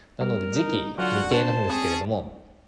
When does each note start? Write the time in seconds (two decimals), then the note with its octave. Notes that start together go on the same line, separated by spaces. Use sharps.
0.21 G3 A#4
0.53 D#4
0.99 D3 F#3 F4 F#4 F#5
1.31 D4 C5 A5
1.70 C4 C#4 G#4